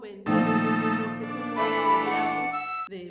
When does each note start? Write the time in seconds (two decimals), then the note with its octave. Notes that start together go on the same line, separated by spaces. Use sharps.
0.26 A#2 D#3 F3 A3 D#4 A4
1.23 D4
1.56 E3 A3 B5
2.06 F#5
2.52 E6